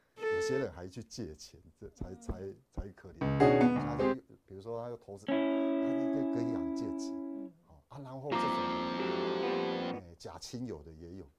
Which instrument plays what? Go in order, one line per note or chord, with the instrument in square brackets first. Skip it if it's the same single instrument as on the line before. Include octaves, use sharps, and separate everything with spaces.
[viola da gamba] A4
[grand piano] C#2
B2 D#3 C#4 D4 F#4 G#4
B3
D2
G#3 C4 G4 G#4
[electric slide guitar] C#4 E4
[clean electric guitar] C2 G2 A#2 [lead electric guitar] F3 C4 [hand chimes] A#5 D6
[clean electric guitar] G#2 D3 F#3 [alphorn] G4
[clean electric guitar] G2 A#2 B3